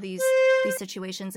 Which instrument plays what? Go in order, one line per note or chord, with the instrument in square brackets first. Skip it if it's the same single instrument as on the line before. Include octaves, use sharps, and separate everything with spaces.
[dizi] C5